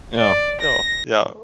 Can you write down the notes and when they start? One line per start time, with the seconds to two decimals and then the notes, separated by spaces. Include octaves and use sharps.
0.17 D5
0.61 A#6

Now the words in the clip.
Joo. Joo, Ja,